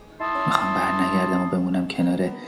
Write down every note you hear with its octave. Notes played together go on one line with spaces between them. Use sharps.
E4 A5 C6 D#6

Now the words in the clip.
می‌خوام بر نگردم و بمونم کنار